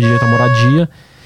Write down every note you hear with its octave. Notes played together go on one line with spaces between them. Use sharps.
C#5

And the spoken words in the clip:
direito à moradia.